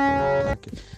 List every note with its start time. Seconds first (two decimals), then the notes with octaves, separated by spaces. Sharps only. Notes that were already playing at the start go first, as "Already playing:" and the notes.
Already playing: C#4
0.15 C#3 F#3